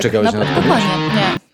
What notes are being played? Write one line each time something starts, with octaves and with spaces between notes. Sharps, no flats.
D2
F2
D#3
D2
C3 F3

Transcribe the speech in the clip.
czekałeś na odpowiedź? Dokładnie, nie,